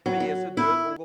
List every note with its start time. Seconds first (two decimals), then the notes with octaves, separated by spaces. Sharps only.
0.06 F#3
0.20 F#3
0.57 E4